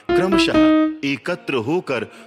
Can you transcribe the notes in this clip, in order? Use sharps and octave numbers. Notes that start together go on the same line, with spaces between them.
F4
E4
D#4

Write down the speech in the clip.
क्रमशः एकत्र होकर